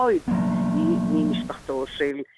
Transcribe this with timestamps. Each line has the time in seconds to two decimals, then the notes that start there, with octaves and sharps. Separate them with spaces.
0.28 F#3 A#3 B3